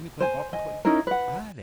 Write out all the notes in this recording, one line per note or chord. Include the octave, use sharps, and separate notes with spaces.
C5 G#5
D#5 G#5
C#4 D#4 E4 A#4
B4 F#5